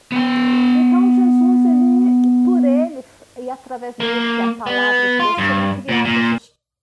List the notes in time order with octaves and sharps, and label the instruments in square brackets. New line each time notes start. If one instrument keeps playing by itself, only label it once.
[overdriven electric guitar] B3 G5
A#3
B3
F4
G2
A#2
A#2